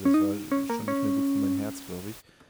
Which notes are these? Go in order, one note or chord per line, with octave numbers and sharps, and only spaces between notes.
C#4
D#4
C#4
A#3
C#4